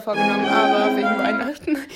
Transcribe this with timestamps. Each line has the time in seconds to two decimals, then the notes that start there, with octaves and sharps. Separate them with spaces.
0.13 E3 G#3 C4 G#5
0.42 G#3 C#4 F4 G5
0.72 G#3 C4 E4
1.01 G#3 C4 E4 F5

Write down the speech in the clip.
vorgenommen, aber wegen Weihnachten.